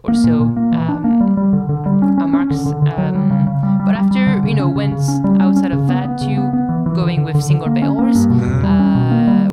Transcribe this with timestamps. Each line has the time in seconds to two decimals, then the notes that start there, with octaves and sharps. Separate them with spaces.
0.08 A#3
0.24 A#2
0.40 A#2
0.57 A#3
0.72 E3
0.89 D4
1.04 A#3
1.21 G3
1.37 G3
1.53 D3
1.69 D3
1.86 G3
2.02 C#4
2.18 C#4
2.33 C#4
2.50 D3
2.66 D3
2.82 D3
2.98 F#3
3.15 G3
3.30 C#3
3.47 C#3
3.63 G3
3.80 G3
3.95 G3
4.11 G3
4.27 D3
4.44 C#3
4.59 C#4
4.76 C#3
4.92 C#3
5.08 C#4
5.24 G3
5.41 C#4
5.56 C#4
5.73 C#3
5.89 B3
6.05 B3
6.21 C#3
6.37 B3
6.53 B3
6.69 E3
6.86 E3
7.02 D3
7.17 D3
7.35 D3
7.50 D3
7.66 A#3
7.82 C#4
7.99 A#3
8.15 G2
8.30 B2
8.47 E2
8.63 G3
8.79 C#4
8.95 B2
9.11 A#3
9.28 G3